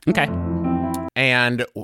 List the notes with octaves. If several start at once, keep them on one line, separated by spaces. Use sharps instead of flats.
A3
F2
E3
C4
E4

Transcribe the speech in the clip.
Okay. And